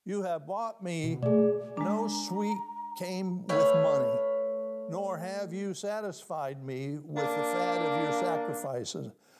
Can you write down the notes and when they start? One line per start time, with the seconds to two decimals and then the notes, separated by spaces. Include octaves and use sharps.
1.04 B2
1.23 A3 G#4 D5
1.77 G#3 D4 A#5
3.49 A3 B4 C#5 F5
7.16 A#3 D4